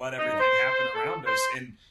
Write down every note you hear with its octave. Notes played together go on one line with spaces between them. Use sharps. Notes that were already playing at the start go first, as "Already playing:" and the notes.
D#4
C5
A4
C5